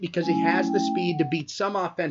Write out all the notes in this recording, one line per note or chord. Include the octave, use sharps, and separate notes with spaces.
F#3 A3 C#4 E4 G#5
G5
F#5